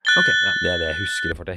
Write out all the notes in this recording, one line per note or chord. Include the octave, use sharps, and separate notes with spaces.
F#6 A6 G7